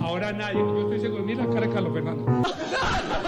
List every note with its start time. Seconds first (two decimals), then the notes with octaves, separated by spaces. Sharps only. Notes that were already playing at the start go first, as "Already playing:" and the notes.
Already playing: A#2
0.54 G#2 G#3
1.40 A#2 A#3
2.27 B2 B3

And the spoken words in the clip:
ahora nadie. Yo estoy seguro. Mira la cara de Carlos Fernando.